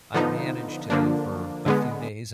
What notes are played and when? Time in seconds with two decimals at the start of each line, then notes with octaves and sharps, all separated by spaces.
0.14 D3 F3 B3 D#4
0.90 D3 F3 A#3 D4
1.66 D3 G#3 B3